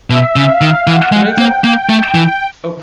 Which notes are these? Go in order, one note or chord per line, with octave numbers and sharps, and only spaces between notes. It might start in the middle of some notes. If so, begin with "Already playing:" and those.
B2 E5
C#3
F5
D#3
E3 F#5
G#3
G5
A#3
A#3
A3
E3